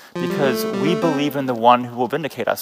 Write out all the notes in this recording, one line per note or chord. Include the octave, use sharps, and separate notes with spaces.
F3
G3
A3
G3
A3
C4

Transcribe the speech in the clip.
because we believe in the one who will vindicate us.